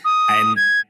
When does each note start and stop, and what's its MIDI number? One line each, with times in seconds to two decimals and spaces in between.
0.05 0.53 87
0.56 0.80 92